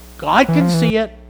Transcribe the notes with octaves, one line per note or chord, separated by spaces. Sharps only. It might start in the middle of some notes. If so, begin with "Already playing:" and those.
E3
F3
E3